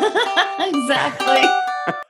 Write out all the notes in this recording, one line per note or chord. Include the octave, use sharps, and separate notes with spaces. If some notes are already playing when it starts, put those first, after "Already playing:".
Already playing: E5 G5
G4
D5
G4 G5
F#5
E5
F#5
D5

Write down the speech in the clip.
exactly.